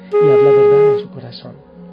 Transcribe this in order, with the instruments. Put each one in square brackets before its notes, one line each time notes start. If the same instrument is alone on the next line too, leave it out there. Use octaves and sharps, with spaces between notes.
[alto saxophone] G#4